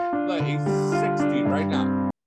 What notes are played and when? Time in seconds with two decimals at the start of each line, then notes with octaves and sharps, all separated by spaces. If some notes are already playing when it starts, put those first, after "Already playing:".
Already playing: F4
0.13 D4
0.40 D3
0.66 G3
0.92 F4
1.20 D4
1.46 G2
1.72 C4